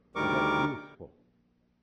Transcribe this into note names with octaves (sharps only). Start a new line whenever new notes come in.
D2 D#3 G3 A#4 C#6 D6